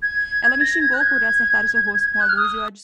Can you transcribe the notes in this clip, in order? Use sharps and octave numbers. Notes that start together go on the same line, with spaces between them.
G#6
A#6
G#6
F#6
G#6
G#6
F#6
F6
D#6